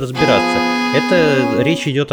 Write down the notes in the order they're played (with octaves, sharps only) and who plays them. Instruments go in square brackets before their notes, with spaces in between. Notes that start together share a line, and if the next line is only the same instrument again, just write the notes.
[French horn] F3 [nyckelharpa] B3 [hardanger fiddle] G#4
[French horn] C#4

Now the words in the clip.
разбираться. Это речь идет